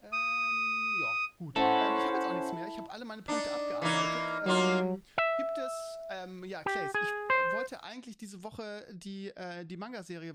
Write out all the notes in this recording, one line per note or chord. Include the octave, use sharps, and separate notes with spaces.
D#6
C#4 E4 A4 C5 F#5
D4 D#4
E3 A#3 D#4
F#3 A#3 D#4 F4
E5
G4
G#4
C5